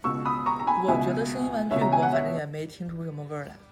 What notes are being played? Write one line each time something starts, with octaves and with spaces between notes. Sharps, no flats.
C#2 B2 C#6 E6
B5 D#6
A#5 C#6
A#5
G#5 B5
C#2 B2 E5 G#5
C#2 B2 C#5 E5
A#5
G#5
F#5
C#5 E5